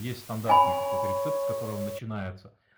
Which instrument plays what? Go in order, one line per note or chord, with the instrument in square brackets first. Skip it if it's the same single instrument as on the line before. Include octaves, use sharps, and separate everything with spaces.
[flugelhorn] C#5 [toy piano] G#5 B5